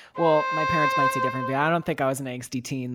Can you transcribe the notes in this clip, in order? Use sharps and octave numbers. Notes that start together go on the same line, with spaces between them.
C5